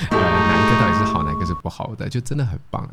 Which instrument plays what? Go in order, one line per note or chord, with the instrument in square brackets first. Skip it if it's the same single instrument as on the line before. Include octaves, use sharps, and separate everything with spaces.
[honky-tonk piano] A2 G4 A4 [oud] G#3 A3 F#4 [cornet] D#4 [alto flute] C#6